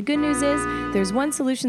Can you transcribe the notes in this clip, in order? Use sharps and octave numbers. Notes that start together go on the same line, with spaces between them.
A#1 B3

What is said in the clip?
good news is there's one solution